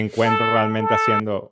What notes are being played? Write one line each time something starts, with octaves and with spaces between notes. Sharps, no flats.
A4
A4